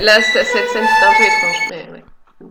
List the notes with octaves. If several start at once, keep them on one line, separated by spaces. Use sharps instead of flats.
B6
B4
A5
C#7